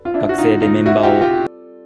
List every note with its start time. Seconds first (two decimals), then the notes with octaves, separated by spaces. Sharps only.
0.05 F4
0.14 D4 E4
0.29 F#4
0.38 D#4 F4
0.61 D#4 F4
0.86 E4 F#4
1.03 F4 G4
1.21 F4 G4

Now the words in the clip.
学生でメンバーを